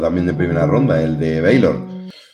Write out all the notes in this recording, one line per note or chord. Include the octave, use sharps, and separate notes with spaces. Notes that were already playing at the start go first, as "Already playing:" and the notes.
E3
D3
E3
D3
D3
F#3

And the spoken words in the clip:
también de primera ronda, el de Baylor.